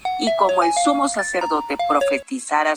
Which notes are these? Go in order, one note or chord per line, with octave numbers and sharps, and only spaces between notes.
F#5
E5
C#5
G#5
F5
A6
A#5
F5
C#5